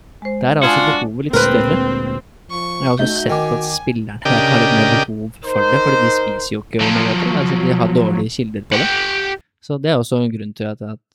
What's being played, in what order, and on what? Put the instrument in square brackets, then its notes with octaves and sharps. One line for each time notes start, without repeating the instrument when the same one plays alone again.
[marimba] G#3 C5
[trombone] D4 [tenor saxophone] F4 [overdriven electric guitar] F#4 [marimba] G#5 D#6 G#6
[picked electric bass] D2 A#2 G#3 [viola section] C4 [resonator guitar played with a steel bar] A#4 B4
[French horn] F3 [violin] C#6
[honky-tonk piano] A3 D#4 [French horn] F#4 [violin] G6
[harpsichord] D#3 [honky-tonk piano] G5 D6 [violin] G#5
[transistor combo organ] C#3 D4 G4 A#4 D#5 G5
[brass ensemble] D#4 A#4 C5
[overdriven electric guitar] F3 F#3
G4 F#5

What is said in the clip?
der er også behovet litt større. Jeg har også sett at spillerne der har litt mer behov for det, fordi de spiser jo ikke omega-3, altså de har dårlige kilder på det. Så det er også en grunn til at, at